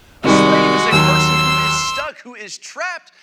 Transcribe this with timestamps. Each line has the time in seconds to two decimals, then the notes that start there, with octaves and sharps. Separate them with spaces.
0.24 C3 D#3 G3 G#3 F#4
0.92 D#2 F#3 C6 E6